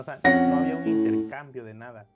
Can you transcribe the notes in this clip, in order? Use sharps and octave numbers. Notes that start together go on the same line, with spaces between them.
F2 C#4 F#5 A#6
A2